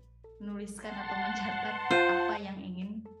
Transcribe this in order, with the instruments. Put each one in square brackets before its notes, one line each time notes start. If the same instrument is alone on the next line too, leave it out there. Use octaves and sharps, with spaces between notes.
[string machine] F#5 A5 C6
[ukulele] F4 [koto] C5